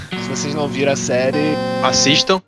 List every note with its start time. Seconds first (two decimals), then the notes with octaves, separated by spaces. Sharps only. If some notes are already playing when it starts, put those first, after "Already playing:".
0.12 A#2 F#3
1.33 C4